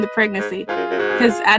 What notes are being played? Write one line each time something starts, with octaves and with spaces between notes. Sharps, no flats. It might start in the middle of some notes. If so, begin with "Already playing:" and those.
Already playing: B4 D#5
G#2
G#2 F4 G#4
F#2
F#2
G#2 F#4
G#4
F#4
F4 G#4